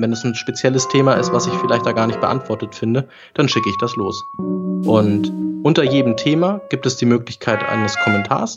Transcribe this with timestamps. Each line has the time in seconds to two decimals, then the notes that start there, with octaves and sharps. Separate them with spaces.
0.12 F#5
0.77 G4 C5 F5
1.15 E2 F3 F#3 B4 D5
1.46 F#2 F3 C4 G4
2.08 G#4 A#4 C5 E5 F5
3.52 C#6
4.39 F#3 D4
4.84 D#4
5.86 C#5
7.50 C#4
7.96 F5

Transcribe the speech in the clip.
Wenn es ein spezielles Thema ist, was ich vielleicht da gar nicht beantwortet finde, dann schicke ich das los. Und unter jedem Thema gibt es die Möglichkeit eines Kommentars.